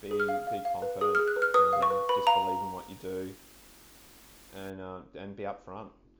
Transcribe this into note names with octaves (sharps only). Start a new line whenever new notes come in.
G#4
F6
F5
F5
F5
B4
G#4 D#6
G#4 F6
F#6
B4
F6
B4 D#6
F5
C#6
B4
B4 B5
F5 A#5